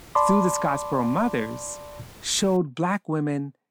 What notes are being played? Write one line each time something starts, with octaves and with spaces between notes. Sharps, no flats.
D5 A5 B5 C6 D6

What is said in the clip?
through the Scottsboro mothers showed black women